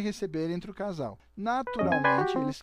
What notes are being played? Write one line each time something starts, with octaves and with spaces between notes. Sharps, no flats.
B4
F2 C#4 D#5
C4 G#5
B4 D5 G5 G#5 B5 C6
F#4 G4
C4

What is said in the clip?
receber entre o casal. Naturalmente, eles